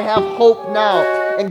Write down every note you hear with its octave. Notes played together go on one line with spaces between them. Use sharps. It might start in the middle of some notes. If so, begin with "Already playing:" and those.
G4
C#5 G#5
F#4 D#5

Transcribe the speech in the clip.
have hope now. And